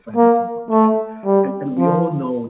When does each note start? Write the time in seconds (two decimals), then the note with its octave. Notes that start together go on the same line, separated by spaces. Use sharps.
0.16 A#3
0.71 A3
1.26 G3
1.79 F3